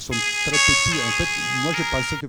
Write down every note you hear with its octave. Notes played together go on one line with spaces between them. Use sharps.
G#4
C#5
G#4
A#4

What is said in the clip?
sont très petits. En fait, moi, je pensais que